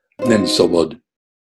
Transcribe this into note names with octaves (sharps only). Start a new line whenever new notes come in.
D4 D#4 F#4 C5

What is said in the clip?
Nem szabad.